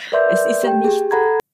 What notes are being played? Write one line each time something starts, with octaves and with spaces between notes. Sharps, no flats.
A#4 B4 D5 E5 C6 G6
G4 G5
G4 G#4
A4 F#5 A#5 B5 G#6